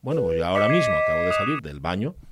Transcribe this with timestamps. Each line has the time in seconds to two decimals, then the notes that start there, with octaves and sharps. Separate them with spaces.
0.11 B4
0.55 D#5 D6 B6 C#7
0.70 G#6 C7 D#7
0.90 D6 B6
1.31 D#6 F#6 E7